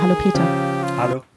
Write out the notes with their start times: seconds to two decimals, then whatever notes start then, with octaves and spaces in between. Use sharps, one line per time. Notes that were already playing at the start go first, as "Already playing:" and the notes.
Already playing: D#3 G#4
0.34 C#3 F3 G4
0.83 F4